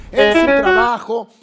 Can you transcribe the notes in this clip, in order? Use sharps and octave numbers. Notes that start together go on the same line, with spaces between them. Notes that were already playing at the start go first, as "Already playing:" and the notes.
G#3
E4
C#4
F#4